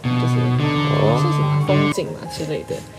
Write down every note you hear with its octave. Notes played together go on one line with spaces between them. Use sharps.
B2
D3
D3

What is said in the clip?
就是哦，是什么啊风景嘛之类的。